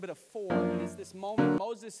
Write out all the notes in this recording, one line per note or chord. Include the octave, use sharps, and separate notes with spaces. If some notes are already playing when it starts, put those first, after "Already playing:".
F#2 F3 A#3 D4
D3 F#3 A#3